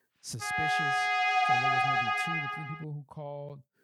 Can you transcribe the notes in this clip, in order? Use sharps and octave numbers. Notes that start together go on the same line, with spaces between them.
G#4 F#5